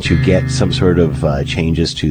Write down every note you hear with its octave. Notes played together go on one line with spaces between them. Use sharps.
D#2 C3